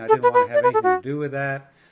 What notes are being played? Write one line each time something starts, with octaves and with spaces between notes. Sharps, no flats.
A4
B4
B4
D5
B4
A4
F#4